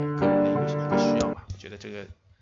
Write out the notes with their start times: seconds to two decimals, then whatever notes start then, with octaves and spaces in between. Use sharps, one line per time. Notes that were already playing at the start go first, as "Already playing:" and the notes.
Already playing: D3
0.21 G3 A#3 D4
0.55 D3
0.91 G3 A#3 D4